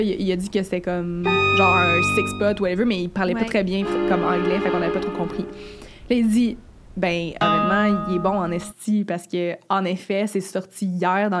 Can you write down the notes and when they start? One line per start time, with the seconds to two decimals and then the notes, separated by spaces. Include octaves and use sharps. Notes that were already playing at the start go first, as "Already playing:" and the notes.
1.26 G1 G4 A5 D#6
3.82 G3 D4 F4 G#4
7.41 G#3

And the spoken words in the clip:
Il, il a dit que c'était comme, genre, un six spot, whatever, mais il parlait pas très bien comme anglais, fait qu'on n'avait pas trop compris. Là, il dit, ben, honnêtement, il est bon en esti parce que, en effet, c'est sorti hier dans